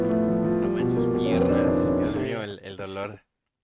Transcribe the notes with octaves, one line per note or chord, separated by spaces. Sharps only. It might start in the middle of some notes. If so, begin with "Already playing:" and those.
Already playing: A2 F3 B3
A3
F3
F3
G3
B2
A#3
B2
C#4
F2 A#3 C4
B3 C#4
F2 C4 D4
C#4 D#4
C#3 D4 E4
C#3
D#3